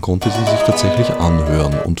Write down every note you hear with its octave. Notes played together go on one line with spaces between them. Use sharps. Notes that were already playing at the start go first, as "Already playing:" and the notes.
A#2 F#4
F#4
G#3 E4
D#4
G#3 B3
A#2
A#2
G#3
A#2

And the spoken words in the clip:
konnte sie sich tatsächlich anhören. Und